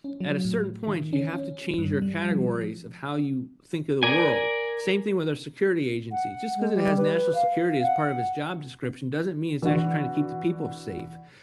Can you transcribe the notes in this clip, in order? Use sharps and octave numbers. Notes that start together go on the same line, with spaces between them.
C#4
F#3
A2
D#3
C#4
C#4
G2
G3
F3
A#4 D5 G#5
F#5
G#3
G3
B4
F5
F#5
E3 D4 F#4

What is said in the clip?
at a certain point, you have to change your categories of how you think of the world. Same thing with our security agency. Just because it has national security as part of its job description doesn't mean it's actually trying to keep the people safe.